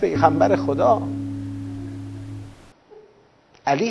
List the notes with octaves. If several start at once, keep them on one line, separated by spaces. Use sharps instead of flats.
G#2 C#4